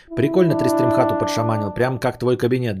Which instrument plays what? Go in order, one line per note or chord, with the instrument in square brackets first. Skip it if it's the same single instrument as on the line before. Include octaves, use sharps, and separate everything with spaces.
[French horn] E4
[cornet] D4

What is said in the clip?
Прикольно ты стримхату подшаманил, прям как твой кабинет.